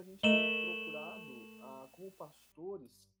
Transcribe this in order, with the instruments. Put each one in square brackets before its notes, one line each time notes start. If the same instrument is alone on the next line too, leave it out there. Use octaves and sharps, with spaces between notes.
[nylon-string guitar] A3 A#4 E5 [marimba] D#5 [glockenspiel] E7 F#7 G7